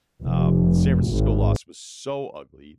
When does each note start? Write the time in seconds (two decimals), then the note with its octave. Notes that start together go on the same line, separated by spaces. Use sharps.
0.22 F1
1.09 G#1